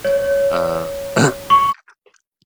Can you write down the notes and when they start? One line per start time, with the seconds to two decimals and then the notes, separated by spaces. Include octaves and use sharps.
0.05 C#5
1.50 C#6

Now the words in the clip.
呃，